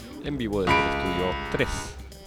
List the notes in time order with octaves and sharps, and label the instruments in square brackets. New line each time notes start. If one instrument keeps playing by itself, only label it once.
[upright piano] C#2 B5 D7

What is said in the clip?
en vivo desde el estudio 3,